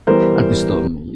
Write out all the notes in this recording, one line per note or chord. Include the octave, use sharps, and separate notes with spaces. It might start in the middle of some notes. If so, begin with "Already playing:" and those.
E3 G3 B3 A#4 C5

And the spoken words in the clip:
Al Bustami.